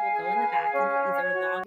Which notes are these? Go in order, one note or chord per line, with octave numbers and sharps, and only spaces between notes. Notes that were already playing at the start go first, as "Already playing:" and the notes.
Already playing: F5 G#5
G#4
B4
G#4
C#4
C#5
C#5
F#4